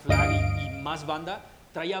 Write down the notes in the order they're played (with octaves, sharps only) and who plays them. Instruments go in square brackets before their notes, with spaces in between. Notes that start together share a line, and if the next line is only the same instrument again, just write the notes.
[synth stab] D2 G2 D#5 F5 D7